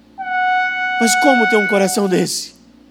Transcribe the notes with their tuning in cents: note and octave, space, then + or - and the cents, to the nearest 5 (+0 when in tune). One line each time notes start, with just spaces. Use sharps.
F#5 -5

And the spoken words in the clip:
Mas como ter um coração desse?